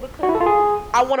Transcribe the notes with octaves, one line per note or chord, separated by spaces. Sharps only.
F#4
E4
A4
F4
G#4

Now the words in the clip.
to cook. I want